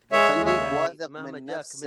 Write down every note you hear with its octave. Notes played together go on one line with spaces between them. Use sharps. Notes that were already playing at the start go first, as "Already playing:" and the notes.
G#3 C#5 E5
D#2
C#5 E5
C#3